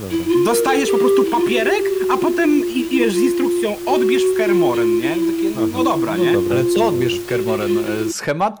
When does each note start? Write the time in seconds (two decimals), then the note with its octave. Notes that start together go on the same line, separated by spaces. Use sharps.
0.11 E4
0.29 F4
0.48 A#4
0.67 A4
0.86 G4
1.25 E4
1.37 F4
1.49 F#4
1.62 G4
1.90 F#4
2.18 F4
2.75 E4
2.94 F4
3.12 F4
3.88 F#4
4.45 F4
4.74 F4
5.01 E4
6.16 F4
7.29 F#4
7.47 F#4
7.60 F#4
7.66 F4
7.85 E4